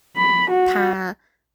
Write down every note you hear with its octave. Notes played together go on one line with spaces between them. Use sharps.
B5
F#4